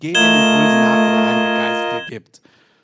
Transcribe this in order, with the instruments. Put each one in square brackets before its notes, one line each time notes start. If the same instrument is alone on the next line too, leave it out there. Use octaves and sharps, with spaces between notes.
[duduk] A3 [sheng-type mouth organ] F4 A#4 D#5 [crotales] G#6 E7 G7